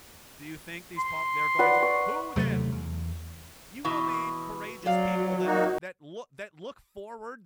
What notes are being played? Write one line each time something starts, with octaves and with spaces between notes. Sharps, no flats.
C6
B4 D5 F#5
C#6
D#2 C3 F#3 A3
E2
B2 E3
F#3 D5 F5
A#3 D#4 F#4